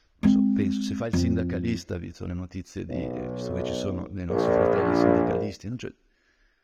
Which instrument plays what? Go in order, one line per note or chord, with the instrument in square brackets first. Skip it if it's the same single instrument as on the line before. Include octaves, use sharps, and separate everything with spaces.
[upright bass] G#3 C4
F2
[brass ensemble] B1
A#1